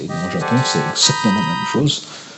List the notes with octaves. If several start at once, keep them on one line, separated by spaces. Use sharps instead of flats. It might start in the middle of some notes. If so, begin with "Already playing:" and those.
G4 D#5
G4 A4 C5 D5 F#5 G#5
A#5 B5 D#6 G6